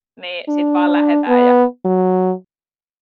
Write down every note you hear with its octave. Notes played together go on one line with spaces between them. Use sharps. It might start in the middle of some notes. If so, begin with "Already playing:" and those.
D4
B3
F#3